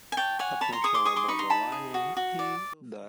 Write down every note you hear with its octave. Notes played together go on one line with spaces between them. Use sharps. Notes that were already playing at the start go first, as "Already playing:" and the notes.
G#5
C#5 G5 A5
C#5 F#5 G#5
C#5 A5 B5
A#5 C6
G#4 C#6 D#6
C6 D6
G#4 C#6 D#6
C6 D6
D#4 B5 C#6
A#5 C6
D#4 A5 B5
G#4
F#4
F#4
D5